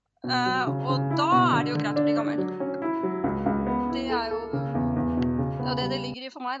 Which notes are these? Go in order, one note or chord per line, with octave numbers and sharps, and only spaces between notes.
B2
F#3
C#3
C#3
E4
B2
D3
D3
D4
D4
F#3
C#4
E4
F#3
C#2
C#2
B3
E4
A4
A4
C#3
E2
E2
B2
C#3
B3
G3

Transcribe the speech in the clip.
Uh, og da er det jo greit å bli gammel. Det er jo det er det det ligger i for meg.